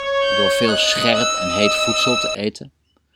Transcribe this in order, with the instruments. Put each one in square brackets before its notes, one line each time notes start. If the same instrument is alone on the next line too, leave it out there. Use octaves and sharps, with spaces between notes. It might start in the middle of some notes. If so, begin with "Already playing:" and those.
Already playing: [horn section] C#5
[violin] G6
[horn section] D#5 [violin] F#6
[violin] E6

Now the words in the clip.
door veel scherp en heet voedsel te eten